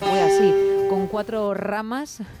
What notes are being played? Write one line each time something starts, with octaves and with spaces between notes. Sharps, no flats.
G3 G4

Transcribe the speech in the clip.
fue así, con cuatro ramas